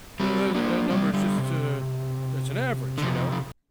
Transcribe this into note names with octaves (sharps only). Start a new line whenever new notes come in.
G3 C4
A#3 D4
G3 C4
D3 G3
C3
D3
C3 F3
F3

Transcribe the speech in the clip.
uh, that number is just, uh, it's an average, you know?